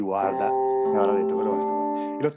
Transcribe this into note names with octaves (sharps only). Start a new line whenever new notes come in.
C3
A3
D4